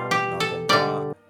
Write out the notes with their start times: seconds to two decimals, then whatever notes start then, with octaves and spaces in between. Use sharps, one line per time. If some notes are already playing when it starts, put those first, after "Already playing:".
Already playing: B2 G3 F4
0.11 G4
0.40 A4
0.69 D3 G3 D5